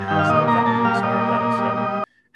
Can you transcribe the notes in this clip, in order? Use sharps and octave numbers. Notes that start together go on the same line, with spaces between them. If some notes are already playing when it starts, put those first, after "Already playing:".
Already playing: G2
D#3 G5
F5
A#2 D#5
A#3 A#5
A#2 A5
G3 F5
A#2 D#5
A#3
A#2
G3
G3